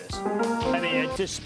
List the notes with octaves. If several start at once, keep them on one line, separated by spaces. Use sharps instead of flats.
G3 G4
G#3 G#4
A#3 A#4
C4 C5
C4 C5